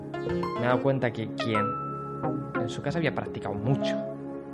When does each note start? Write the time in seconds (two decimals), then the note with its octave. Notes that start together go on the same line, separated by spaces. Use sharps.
0.14 F4
0.29 F3
0.43 C6
0.56 A3
0.70 C4
1.40 D#5
1.55 B4 E6
2.23 C3 D#3
2.55 C4 F4
3.63 G#3
3.82 E5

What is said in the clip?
me he dado cuenta que quien en su casa había practicado mucho,